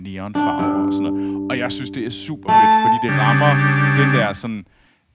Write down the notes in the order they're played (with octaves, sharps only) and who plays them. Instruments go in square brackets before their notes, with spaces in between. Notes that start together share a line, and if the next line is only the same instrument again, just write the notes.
[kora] D4
G2
[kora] A3 [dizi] A5
[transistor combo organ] C#3 G3 D4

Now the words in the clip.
neonfarver og sådan noget. Og jeg synes, det er super fedt, fordi det rammer den der sådan